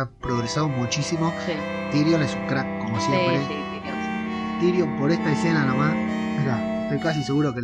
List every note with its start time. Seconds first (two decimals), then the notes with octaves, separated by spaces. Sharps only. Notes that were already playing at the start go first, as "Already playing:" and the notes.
0.24 G2 E3 G3 B4
0.68 C5
1.14 D#5
1.58 C5
2.04 C5
2.93 E4
3.38 F#4
3.83 F#2 D#3 A3 G4
4.28 F#4
5.18 A4
5.63 C5
6.08 D#5
6.53 E5
6.98 F#5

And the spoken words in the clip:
ha progresado muchísimo. Sí. Tyrion es un crack, como siempre. Sí, sí, Tyrion, sí. Tyrion por esta escena nomás. Mira, estoy casi seguro que